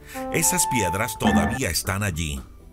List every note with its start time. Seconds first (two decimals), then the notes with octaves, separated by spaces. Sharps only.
0.15 C4
0.44 A5
1.24 C#2 G5 A6